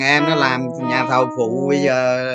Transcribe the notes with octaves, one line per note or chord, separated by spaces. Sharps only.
E3 E4
D#4
F#3